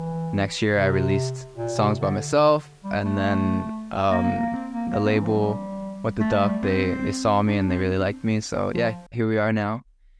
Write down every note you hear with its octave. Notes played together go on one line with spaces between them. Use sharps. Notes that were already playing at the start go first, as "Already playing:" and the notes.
Already playing: E3
C3
A#2
C3
D3
G3
A3
A#3
C4
A#3
A#3
C4
D4
E3
F3
G3
A3
G3
C4
D4
C4
F3